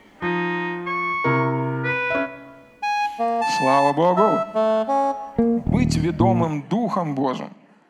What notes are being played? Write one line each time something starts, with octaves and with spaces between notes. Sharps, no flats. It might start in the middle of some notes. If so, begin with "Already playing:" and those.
F3 D#4
C#6
C3 E4 A#4
B4
C#4 E5
G#5
A#3
A5
E5
A3
C#4
A#3
D#1
A#2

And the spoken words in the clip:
Слава Богу! Быть ведомым Духом Божьим–